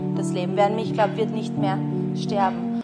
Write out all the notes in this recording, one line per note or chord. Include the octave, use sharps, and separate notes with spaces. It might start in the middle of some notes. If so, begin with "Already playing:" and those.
Already playing: D3 F#3
E4
F#3
D3
A#3
D3
F#3
A#3
A#3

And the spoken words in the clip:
das Leben. Wer an mich glaubt, wird nicht mehr sterben.